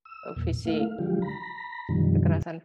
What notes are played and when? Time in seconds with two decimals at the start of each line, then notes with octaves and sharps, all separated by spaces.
0.05 E6
0.36 E2 A#2
0.65 A3 A#3 E4 F5
0.98 D3 F3 F#3 G#3 F4 G4
1.22 A#5 B5
1.89 F#2 B2 D3 D#3 F3 G3